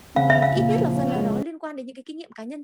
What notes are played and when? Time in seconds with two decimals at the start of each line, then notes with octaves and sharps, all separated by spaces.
0.16 C#3 F5
0.30 E5
0.36 C#3
0.42 F5
0.56 A#2
0.76 F3
0.96 C#4
1.15 G#3